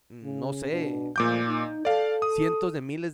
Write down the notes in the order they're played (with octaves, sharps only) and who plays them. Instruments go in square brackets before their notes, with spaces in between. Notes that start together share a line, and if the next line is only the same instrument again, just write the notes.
[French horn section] C#3
B2 D4
[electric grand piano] A#2 D6 G6 [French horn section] F3 G#3 A3
[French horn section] D#4
[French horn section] A4 [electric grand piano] D5 F5
[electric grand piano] D#6